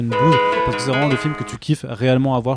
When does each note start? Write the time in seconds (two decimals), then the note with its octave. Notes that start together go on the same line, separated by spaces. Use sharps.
0.12 G#2 G#3 B4
0.32 G#2 G#3
0.52 A2 A3
0.73 G#2 G#3
0.93 G#3
1.02 A3
1.10 G#2 G#3